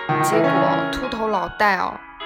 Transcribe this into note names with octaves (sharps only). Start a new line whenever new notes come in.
D#3
D#3
E3
C#4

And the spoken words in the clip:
结果秃头老戴哦，